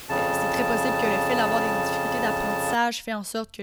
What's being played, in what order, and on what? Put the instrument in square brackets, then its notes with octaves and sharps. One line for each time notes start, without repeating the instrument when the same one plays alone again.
[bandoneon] F2 C#3 A5